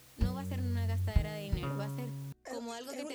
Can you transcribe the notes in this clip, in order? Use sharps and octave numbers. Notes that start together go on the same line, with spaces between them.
F#2
D#3
D#3
C#3